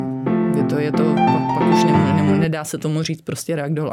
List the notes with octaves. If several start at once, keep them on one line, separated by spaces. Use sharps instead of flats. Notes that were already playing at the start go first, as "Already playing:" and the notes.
Already playing: C3
F3 A3
C3
F3 A3
G5
C3 A5
A#5
F3 A3
A5
G2
G3